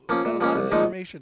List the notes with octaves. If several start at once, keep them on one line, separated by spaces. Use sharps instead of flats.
F3 A#3 C#4
A#2
F3 A#3 C#4
C2
A#2 F3 G#3 D#4